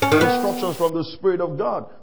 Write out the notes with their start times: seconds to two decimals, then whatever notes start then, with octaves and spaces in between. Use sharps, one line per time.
0.02 C#4
0.12 D#3
0.21 B3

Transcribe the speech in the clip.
instructions from the Spirit of God.